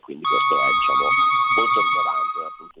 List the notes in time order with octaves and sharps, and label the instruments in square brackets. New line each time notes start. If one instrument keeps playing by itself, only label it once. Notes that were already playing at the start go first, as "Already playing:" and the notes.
[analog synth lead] C#6 [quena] D#6